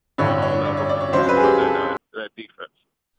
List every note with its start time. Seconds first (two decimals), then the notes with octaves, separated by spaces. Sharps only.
0.18 A1 G2 D3 C#5
0.42 C#5
0.65 D5
0.77 C#5
0.89 D5
1.00 C#5
1.13 C#2 C#3 F#3 C5
1.29 B4
1.37 G#4
1.43 G4
1.60 A4